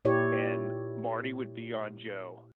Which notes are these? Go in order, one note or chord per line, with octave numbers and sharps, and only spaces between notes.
A#2 E4 G4 C#5 D5